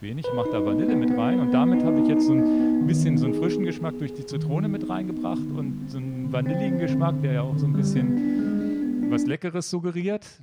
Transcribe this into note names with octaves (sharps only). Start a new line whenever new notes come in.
B4
D#4
B3
B3
B3
B4
B3
D#4
D#4
D#4
B3
B3
D#3
D#4
G#4
B3
G#4
G#4
G#4
D#3
D#4
B3
D#4
B3
D3
G3
C4
C4
D3
C4
C4
D3
D3
C4
D3
G3
B3
D4
G#3
D4
B3
D4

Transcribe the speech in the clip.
wenig. Ich mache da Vanille mit rein und damit habe ich jetzt so ein bisschen so einen frischen Geschmack durch die Zitrone mit reingebracht und so einen vanilligen Geschmack, der ja auch so ein bisschen was Leckeres suggeriert.